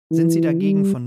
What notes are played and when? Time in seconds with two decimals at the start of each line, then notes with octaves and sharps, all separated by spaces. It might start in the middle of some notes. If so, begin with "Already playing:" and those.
0.11 E3
0.59 G3